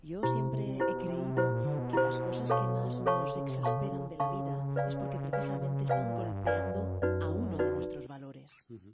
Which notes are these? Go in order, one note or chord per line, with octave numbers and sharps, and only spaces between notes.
B2 E4 G4 C5
C3
C3
C3
B2 E4 G4 C5
C3
B2 E4 G4 C5
A#2
D3
B2
E4 G4 C5
A4 C#5 F5 A5 C#6
C3 A4 C#5 F5 A5 C#6
C#3
C#3
C3
B2 A4 C#5 F5 A5 C#6
C#3
C#3
C#3 A4 C#5 F5 A5 C#6
B4 D5 F5 G#5
C#3 B4 D5 F5 G#5
C#3
C3 B4 D5 F5 G#5
A#2
A2
G2
F#2 B4 D5 F5 G#5
F#2
F#2 D#4 F#4 B4 D5
F2 D#4 F#4 B4 D5